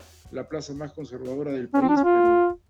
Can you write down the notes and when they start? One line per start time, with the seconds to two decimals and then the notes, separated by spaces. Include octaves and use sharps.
1.74 C#4
1.82 C4
1.89 D4
1.96 C#4
2.04 F4